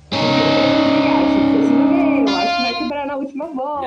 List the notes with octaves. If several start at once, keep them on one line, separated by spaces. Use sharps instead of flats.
C#4 D#4
F4